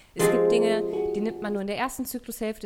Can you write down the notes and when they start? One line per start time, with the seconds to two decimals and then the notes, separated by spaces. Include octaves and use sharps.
0.19 F3 G#3 C4 G4 A4
0.93 F#4 G#4